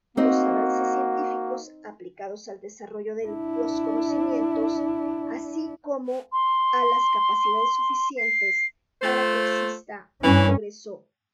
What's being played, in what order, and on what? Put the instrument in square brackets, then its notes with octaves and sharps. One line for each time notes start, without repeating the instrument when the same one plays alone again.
[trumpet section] A#3 F#4 [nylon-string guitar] C4 D#4
[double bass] D4 E4
[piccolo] C6
C7
[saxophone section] A3 F4 C5
[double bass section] G2 C#4 [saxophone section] E3 B4